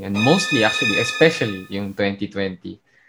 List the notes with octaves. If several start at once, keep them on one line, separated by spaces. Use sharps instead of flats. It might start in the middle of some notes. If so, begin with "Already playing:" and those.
D#6 A6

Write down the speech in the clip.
And mostly, actually, especially yung 2020.